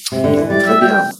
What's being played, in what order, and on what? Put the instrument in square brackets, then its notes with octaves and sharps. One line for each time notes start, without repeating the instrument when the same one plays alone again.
[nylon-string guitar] C3
D3
E3
[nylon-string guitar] G3 [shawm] D5
[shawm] E5
G5